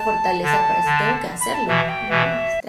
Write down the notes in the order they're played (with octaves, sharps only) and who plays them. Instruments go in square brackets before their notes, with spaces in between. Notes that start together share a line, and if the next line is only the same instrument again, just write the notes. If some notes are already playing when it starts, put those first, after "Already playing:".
Already playing: [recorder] A5
[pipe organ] D3 [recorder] A5
[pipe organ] D3
[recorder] B5
A5
[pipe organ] B2 E3 [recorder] E5
[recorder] G5
[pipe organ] B2 E3 [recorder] E5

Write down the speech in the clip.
fortaleza para decir, tengo que hacerlo, ¿no? Este,